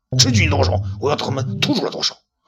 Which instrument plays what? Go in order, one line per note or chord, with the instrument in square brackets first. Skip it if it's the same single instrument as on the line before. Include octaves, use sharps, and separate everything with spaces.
[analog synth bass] C3
G#2
G2
F2
G2
F2
G2
G#2
A#2
C3
G3
D3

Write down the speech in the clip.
吃均多少，我要他们吐出来多少。